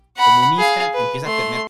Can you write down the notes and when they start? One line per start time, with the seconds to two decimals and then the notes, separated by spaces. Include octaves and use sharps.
0.17 F#5 B5
0.57 G#4 F5
0.94 B4
1.25 A3 C6